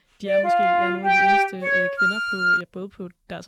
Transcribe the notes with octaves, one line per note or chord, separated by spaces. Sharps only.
D5
F4
G4
C#5
F6